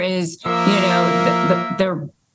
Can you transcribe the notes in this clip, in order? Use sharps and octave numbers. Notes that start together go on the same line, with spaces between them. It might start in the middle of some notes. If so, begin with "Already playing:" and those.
F3 A#3 A#4 E5 E6